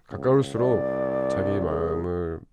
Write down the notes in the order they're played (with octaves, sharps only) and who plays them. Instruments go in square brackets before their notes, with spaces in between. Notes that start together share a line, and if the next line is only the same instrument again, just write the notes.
[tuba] C#2
[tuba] C2 [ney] D5
[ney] G#4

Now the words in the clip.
가까울수록 자기 마음을